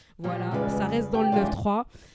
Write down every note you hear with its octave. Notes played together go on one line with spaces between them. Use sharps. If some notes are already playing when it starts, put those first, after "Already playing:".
A#2 F3 G3
F2 C#3 G#3 E4 B4 D5
G4 G5
E3 G#3 C#4 D4 F4 D5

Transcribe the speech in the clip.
Voilà, ça reste dans le 9-3.